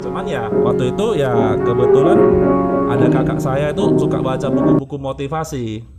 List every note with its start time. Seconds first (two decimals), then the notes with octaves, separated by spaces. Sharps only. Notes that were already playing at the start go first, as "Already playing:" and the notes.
Already playing: C#3 F#3
0.51 C#3 F#3
1.33 C#3 F#3 G#4
1.60 F#4
1.78 G#4
1.87 G4
2.04 F4
2.14 C#3 F#3 F#4
2.42 C#4
2.69 C#4
2.97 C3 D#3 F#3 D4
3.79 C3 D#3 F#3
4.45 C4
4.53 C#4
4.60 C3 D#3 F#3 D4